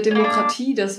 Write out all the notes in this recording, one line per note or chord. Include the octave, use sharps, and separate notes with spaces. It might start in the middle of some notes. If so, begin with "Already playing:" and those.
A#3 C#4 D4 E4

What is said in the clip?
Demokratie, dass